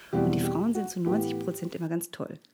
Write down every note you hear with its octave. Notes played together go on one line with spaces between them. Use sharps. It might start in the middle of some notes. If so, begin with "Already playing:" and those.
E2 B2 G3 C4 E4 G4
G4
F#4
A2 E3 B3 E4 G4